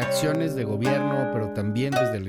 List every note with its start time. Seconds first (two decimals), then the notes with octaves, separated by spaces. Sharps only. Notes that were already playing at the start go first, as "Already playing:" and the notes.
0.01 C3 G3 C#5
0.85 G#3 D4
1.92 F#4 D#5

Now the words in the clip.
acciones de gobierno, pero también desde la